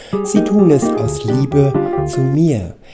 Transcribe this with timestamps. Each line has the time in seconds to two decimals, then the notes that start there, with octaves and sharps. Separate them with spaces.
0.13 G3 G#4
0.24 G4
0.36 A#3 D#4 G4
0.47 G#4
0.59 G3 G4
0.71 F4
0.82 A#3 D#4 G4
0.94 G#4
1.05 D2
1.28 D3 G3 D4 G4
1.51 D2 G4
1.63 G4
1.74 D3 G3 D4 F4 G4
1.86 F4
1.93 G4
1.97 D2 F4
2.13 F4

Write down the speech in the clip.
Sie tun es aus Liebe zu mir,